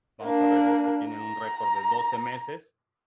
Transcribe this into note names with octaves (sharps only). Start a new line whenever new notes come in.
A#3 D4
A#5